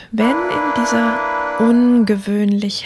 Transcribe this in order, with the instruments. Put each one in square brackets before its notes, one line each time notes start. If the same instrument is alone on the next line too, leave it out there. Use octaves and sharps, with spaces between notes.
[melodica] A#3 D4 E4 B4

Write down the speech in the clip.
wenn in dieser ungewöhnlich